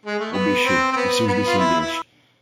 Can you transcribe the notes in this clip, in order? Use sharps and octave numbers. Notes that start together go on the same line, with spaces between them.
G#3
A3
B3
C4
C4
B3
B3
F4
E4
E4